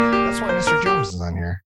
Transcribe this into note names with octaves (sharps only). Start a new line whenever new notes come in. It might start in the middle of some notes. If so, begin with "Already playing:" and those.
Already playing: A#2 A#3
G4
C5
A#4
G4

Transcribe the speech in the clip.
that's why Mr. Jones is on here.